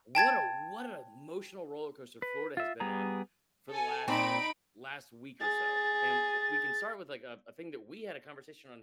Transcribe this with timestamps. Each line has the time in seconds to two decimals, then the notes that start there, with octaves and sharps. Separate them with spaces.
0.15 G5 A5 G#6 A6
2.22 B4
2.57 F4 E5
2.80 G3 B3 G#4 A#5
3.70 A4 G#5
4.08 A#2 C4 D#4 B5 D7
5.41 G#4 A6